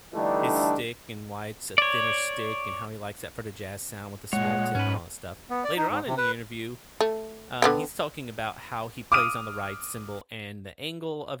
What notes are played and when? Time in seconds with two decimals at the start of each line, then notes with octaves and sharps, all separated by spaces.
0.14 D3 E3 G3 A3 D4 D#4
1.78 C#5 D5
4.33 A#2 G#3 C#5 F#5
4.75 G#2 C#4 B4
5.50 B3
5.64 D5
5.77 D#4
5.90 G#2
6.07 C3
6.18 B4
7.01 A3
7.62 D3 B3 G5
9.12 D6 D#6 F6 D#7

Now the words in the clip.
his stick and why it's a thinner stick and how he likes that for the jazz sound with the small tip and all that stuff. Later on in the interview, um, he's talking about how he plays on the ride cymbal and the angle of